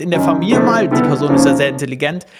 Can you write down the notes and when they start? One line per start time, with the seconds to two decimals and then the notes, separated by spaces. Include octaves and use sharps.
0.13 F#2 D#3 F#3
0.52 C3 F3 A3
0.91 D3 G3 B3 E4 A4
1.29 D#2 C#3 F3 A#3 C#4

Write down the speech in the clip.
in der Familie mal, die Person ist ja sehr intelligent,